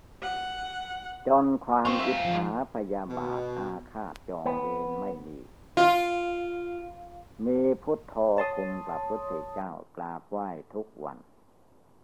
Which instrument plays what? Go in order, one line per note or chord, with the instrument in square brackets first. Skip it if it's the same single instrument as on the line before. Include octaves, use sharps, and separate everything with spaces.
[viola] F#5
[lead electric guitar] F#2 F4 [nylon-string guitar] C4 [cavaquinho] C5 C#6 D6
[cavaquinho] G4 C5 E5
[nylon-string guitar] E2 F3
[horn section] B2
[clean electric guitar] B3
[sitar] F4
[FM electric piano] C#5 A5 C6 D#6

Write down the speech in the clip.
จนความอิจฉาพยาบาทอาฆาตจองเวรไม่มีมีพุทโธคุณพระพุทธเจ้ากราบไหว้ทุกวัน